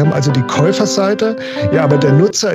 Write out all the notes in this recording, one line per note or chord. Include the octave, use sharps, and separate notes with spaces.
G3 G4
B3 B4
C4 C5
D4 D5
C4 C5
B3 B4
G3 G4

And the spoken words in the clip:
haben also die Käuferseite. Ja, aber der Nutzer